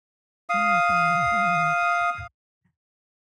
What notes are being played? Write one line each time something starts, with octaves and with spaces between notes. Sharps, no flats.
F5 D#6